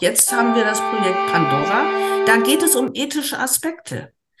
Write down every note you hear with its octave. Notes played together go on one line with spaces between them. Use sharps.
A3 G4